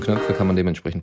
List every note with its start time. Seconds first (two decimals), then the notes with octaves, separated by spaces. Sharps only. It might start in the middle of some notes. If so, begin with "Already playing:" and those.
Already playing: G3 C4 G4
0.16 D#3 D#4